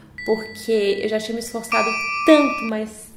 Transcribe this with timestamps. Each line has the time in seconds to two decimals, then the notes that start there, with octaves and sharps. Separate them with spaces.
0.18 B6
1.72 D6 D7 D#7